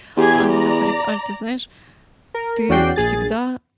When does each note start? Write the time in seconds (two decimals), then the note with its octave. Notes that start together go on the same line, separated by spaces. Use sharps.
0.17 E2 G4 G#4 G#6
0.50 D5 A#5
2.34 A#4
2.69 E2 C#4 F#4 D5 G5 C7
2.96 A#1 G#4 A6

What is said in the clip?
А она говорит, Аль, ты знаешь, ты всегда